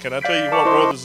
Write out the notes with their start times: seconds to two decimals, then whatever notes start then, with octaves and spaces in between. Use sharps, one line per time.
0.21 D5 F5 G6 B6 D7
0.52 A#4 A5 C#6 D6 C#7
0.65 E4 C5 D#5 C6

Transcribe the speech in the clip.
Can I tell you what, brothers